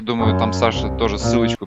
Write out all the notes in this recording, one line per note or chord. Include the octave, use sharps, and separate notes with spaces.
F#2
C2
A#2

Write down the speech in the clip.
думаю, там Саша тоже ссылочку